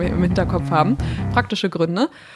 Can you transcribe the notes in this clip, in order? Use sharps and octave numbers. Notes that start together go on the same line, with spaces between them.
F1 D2 G#3 C#4
B1 F#2 A#2 C#3
C#3
D2 A#2 D#3 E3
G2 C3 E3 G3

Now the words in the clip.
im, im Hinterkopf haben, praktische Gründe.